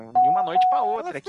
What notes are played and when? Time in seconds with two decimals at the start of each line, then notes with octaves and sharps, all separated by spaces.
0.15 F#5
0.55 F#5